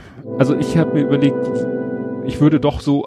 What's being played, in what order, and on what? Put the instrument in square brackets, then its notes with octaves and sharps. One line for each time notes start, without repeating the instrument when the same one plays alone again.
[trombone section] A2 C3 G3 B3 B4